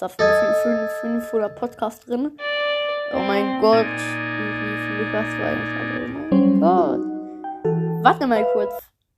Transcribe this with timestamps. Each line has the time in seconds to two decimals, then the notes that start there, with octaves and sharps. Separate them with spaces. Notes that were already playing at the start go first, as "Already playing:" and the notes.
0.19 A4 D#5 G#5
2.40 D5
3.13 C4
3.73 A#2 D#4 D5 G#5
6.31 F#3 G3 C#4 C5
6.77 D#4 F#4
7.44 G5
7.65 E3 F#4 A4
8.36 B4 E5 F5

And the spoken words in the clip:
Da sind gefühlt 5, 5 oder Podcasts drin. Oh mein Gott. Wie, wie viele hörst du eigentlich alle? Oh mein Gott. Warte mal kurz.